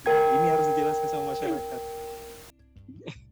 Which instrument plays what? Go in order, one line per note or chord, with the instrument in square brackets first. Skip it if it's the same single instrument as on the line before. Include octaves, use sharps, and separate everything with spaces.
[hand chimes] A#4 G5 G#6